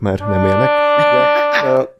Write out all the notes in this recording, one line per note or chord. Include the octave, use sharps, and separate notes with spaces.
D4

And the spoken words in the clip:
már nem élnek, de, de a